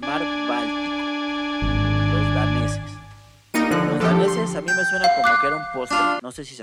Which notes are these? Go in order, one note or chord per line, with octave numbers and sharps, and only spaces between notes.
D4 G#5
G#1
G3 A#3 D#4 A#6 C#7 D#7
D3 F3 F#6
D3 F3 G4 A4
C6
G5
F5
D6 F#6 C7
D4 F4